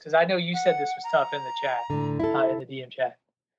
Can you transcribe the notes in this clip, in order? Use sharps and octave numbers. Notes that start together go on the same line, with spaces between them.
F#5
A#5
A2 D3
E4 A4